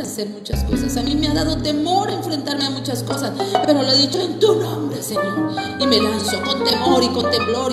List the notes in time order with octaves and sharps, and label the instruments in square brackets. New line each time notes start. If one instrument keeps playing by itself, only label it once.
[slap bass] C2
D#1 B3 C#4
[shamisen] C#4
G4
F#5
[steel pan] D5
D#4
G5
C#5
D#6
F#5
C#6
A#4
A5
F4
D5
D#6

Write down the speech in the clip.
hacer muchas cosas. A mí me ha dado temor enfrentarme a muchas cosas, pero lo he dicho en tu nombre, Señor. Y me lanzo con temor y con temblor